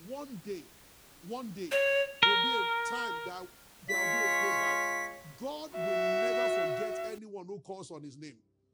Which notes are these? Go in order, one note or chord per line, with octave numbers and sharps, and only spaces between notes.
C#5
A#4
G#3 F4 C#5 B6
F#4 E5